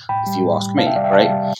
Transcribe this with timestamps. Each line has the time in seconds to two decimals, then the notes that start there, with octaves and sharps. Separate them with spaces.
0.09 A2 G5 B5
0.27 G3
0.44 A2
0.61 G3
0.78 C3 F5 A5
0.87 E5 G5
0.95 G3 D5 F5
1.04 E5 G5
1.13 C3 F5 A5
1.30 G3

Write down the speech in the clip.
if you ask me, right?